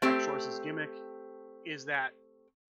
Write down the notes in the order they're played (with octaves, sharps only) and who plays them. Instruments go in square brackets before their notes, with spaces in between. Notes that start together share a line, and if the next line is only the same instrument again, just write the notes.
[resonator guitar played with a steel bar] A3 C4 G4